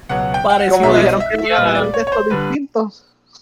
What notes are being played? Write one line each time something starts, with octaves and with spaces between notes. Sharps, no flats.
C#2 B2 F#3 F#5
G5
G5
F#5
B1 B2 G3 E5
D#5
E5
E5
A#2 G3 B3 D#5
D5
C#5
C#5
C5
D3 G3 B4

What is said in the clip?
parecido como a dijeron eso que a de estos distintos.